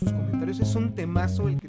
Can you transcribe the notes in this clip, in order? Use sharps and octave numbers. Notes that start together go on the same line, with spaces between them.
F#3
G#2 G#3
C4
G#2
F#2
C#3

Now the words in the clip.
sus comentarios, es un temazo el que